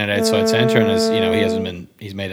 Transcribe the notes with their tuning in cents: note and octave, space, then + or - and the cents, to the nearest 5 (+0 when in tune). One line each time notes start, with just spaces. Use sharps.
A3 +25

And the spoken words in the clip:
at outside centre, and as you know, he hasn't been, he's made